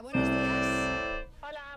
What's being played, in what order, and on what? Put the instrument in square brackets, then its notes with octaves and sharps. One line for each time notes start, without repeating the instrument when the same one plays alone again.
[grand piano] C2 [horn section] A2 C5 D5